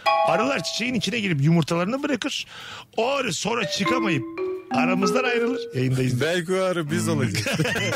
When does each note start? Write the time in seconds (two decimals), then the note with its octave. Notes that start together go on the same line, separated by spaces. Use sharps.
0.06 E5 G5 G#5 C#6
3.63 D5
3.86 E4
4.38 F#4
4.71 B3
5.03 G#4
5.25 A#4
6.86 A2